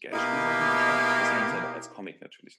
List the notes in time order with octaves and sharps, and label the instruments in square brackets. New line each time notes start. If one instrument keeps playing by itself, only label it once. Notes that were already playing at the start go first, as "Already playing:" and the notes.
[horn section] B2 A#3 D#4 E4 G4